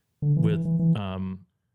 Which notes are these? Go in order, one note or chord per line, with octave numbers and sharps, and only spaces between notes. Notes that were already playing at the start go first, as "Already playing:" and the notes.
D3
E3
E3
E3
E3